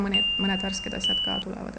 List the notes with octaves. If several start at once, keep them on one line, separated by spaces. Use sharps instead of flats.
F7
F#7